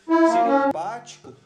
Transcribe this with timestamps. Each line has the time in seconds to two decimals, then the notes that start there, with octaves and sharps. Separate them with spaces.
0.09 E4
0.28 A#3
0.46 C#4